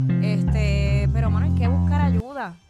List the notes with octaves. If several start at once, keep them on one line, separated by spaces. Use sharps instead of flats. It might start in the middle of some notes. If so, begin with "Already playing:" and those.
Already playing: C3
F3
C#2
C3
F2
F2
F3